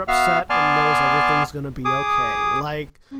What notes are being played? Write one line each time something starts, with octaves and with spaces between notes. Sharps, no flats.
B3 F#4 E5 F5 F6
B3 D5 G#5 A5 C6 F6
G#4 D6 D#6